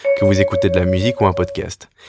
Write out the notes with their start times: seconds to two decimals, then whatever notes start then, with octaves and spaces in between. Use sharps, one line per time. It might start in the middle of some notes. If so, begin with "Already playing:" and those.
0.05 C#5